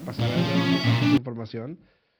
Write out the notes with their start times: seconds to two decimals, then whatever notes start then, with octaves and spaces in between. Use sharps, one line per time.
0.19 A#2
0.36 F3
0.55 C#4
0.72 E5
0.84 A#2
1.02 D4